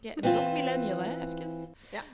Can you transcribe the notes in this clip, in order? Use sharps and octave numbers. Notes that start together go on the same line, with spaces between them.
E3 C4 F4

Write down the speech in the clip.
En dat is ook millennial, hè, even. Ja.